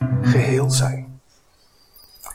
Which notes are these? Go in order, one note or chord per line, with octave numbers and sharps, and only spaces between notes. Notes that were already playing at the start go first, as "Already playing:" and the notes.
C3
G2
B2
C3